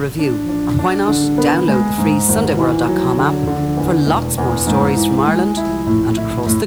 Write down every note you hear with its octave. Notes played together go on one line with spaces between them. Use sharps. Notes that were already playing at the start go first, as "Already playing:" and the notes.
D4
D4
D4
D3
B3
G#3
G#2
G#1
E3
F#3
D3
D3
E2
E1
E2
G#2
E3
G#3
E4
A2
E4
A2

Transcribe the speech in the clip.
review, or why not download the free SundayWorld.com app for lots more stories from Ireland and across the